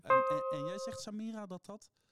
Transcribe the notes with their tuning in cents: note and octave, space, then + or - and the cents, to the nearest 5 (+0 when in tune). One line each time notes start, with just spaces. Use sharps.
C5 +15 D#6 +25